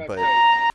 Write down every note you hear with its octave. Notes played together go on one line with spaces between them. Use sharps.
A#5